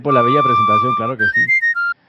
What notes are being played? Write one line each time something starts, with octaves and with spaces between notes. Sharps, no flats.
D6
G6
A#6
C7
A#6
F6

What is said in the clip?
por la bella presentación, claro que sí.